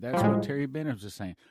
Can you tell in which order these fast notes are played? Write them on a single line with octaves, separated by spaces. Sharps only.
F3 G3 A2 G#3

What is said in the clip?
That's what Terry Bennett was saying.